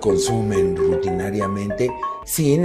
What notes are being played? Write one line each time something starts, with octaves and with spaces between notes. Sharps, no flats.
G4
G5
G4
G4
C5
F#5
C#6
D#5
A#5
C#6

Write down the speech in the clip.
consumen rutinariamente sin